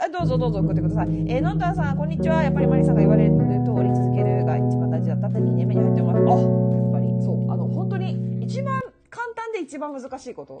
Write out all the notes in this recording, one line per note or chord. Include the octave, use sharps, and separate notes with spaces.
G#1 G#2 E3
G#1 G#2 E3
G#1 G#2 E3
G#1 G#2 E3
D#2 D#3 F#3
D#2 D#3 F#3
D#2 D#3 F#3
D#2 D#3 F#3
B2 G#3 B3
B2 G#3 B3
B2 G#3 B3
B2 G#3 B3
B2 F#3 A3
B2 F#3 A3
B2 F#3 A3
B2 F#3 A3